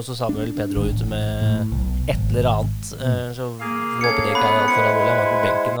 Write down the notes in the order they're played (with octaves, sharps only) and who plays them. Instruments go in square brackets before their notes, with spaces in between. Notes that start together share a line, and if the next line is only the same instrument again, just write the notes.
[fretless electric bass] D4
G#1
A1
A2
B1
G#1
[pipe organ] A#3 G#4 F5
[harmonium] C#4 A4 [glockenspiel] G#6 C#7
[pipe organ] B3 F#5 [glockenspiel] B5
[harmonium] G#3 E4 C5 [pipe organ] B4 F#5 G#6 [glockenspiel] C#7